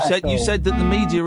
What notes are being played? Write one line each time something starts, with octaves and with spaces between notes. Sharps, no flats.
C2 G#2
A3 B3